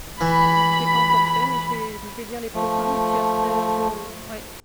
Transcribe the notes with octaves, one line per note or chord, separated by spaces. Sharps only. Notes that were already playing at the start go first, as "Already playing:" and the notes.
E3 B5
F3 A3